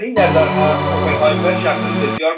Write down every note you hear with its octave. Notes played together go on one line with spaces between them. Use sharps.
F#2 D3 F#3 B5
D6
A2 F#3 D6